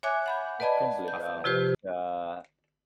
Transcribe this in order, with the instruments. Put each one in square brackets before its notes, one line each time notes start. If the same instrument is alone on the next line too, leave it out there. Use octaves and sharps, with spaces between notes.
[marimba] C#5 E5 G#5 D6 F#6 G#6
F#5 B5 G6
B4 D5 D#5 A5 B5 G#6
G6
C3 F3 F4 G4 B4 C5